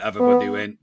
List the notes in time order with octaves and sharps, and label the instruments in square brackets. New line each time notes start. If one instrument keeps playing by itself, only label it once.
[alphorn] B3